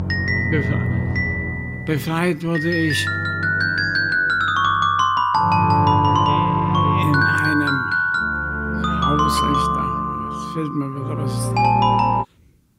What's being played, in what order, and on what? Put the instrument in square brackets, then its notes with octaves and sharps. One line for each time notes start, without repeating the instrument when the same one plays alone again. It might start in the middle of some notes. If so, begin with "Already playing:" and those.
Already playing: [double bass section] F#1 E2 B2
[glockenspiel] A#6
B6
B6
[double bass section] G1 G2 E3 [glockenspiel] A#6
[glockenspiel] A#6
A6
F6
F6
F#6
G6
G#6
G6
F#6
F6
E6
D#6
C#6
D6
D6
C6
B5
[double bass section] A1 G2 D3 F3 [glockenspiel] A5
[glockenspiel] A5
A5
B5
B5
C6
B5
C#6
F#6
G6
G6
F6
F#6
[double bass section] D2 D3 F3 A3 [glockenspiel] F6
[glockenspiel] D#6
D6
C6
C6
D6
[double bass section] A#1 A#2 G3 C4
[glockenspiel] G#5
A5
B5
A#5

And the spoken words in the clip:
Befre befreit wurde ich in einem Haus, ich, ach, es fällt mir wieder was.